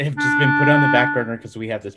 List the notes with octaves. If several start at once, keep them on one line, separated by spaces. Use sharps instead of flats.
D4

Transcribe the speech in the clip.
have just been put on the back burner because we have this